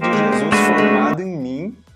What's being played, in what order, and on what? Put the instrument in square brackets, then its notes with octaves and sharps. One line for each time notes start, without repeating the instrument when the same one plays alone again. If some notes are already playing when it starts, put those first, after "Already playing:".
Already playing: [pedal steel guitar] A#3 D#4 G4 C5
[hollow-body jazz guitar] G#3
G#3
[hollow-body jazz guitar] G#3 [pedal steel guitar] A3 D4 F#4 B4
[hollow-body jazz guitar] G#3